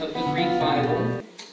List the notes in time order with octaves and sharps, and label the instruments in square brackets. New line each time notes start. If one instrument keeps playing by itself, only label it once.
[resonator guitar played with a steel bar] B3
[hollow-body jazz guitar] D3
[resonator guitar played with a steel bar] F4
[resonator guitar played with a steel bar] A2 [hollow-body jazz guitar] C3
[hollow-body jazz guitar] B2
[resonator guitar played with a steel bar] G3
[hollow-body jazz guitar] B2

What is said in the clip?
of the Greek Bible